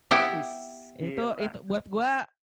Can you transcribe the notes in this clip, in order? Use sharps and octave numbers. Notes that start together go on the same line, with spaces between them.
B3 E4 G4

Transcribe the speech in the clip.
Wis, itu gila. itu buat gua